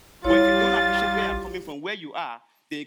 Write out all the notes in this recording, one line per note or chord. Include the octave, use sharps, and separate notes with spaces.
A#1 G3 E4 F4 C#5 A6